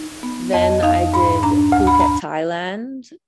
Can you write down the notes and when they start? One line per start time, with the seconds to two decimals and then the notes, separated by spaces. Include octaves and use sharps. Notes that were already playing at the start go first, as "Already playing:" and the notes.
Already playing: D#4
0.23 B3
0.53 F2 D#5
0.83 D#4 F5
1.13 G#2 B5
1.43 D4 A#5
1.72 D2
1.87 B5
2.00 A#5